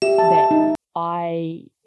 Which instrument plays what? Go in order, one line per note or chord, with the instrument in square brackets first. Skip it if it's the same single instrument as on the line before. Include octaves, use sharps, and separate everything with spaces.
[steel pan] G4 [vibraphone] E5
[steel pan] A5
A5
D#4